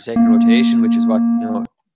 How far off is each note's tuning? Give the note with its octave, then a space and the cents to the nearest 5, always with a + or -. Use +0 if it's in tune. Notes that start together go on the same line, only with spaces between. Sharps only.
A#3 +0